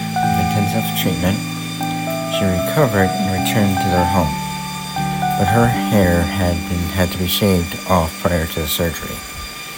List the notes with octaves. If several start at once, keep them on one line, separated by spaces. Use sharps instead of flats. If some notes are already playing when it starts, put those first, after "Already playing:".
Already playing: A2 E3 A3 G5
F#5
A2 E3 A3 G5
A2 E3 B3 D4
A2 E3 B3 D4 G5
E5
E5
B2 G3 C#4 E5
F#5
B2 G3 C#4 G5
G5
G5
A5
D2 D3 F#3
D2 D3 F#3 G5
F#5
G5
G3 D4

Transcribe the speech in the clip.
of intensive treatment, she recovered and returned to their home but her hair had been had to be shaved off prior to the surgery.